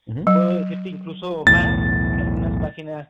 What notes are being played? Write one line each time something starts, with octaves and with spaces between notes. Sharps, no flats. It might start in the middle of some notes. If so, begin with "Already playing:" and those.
F#3
B1 E2 A2 A6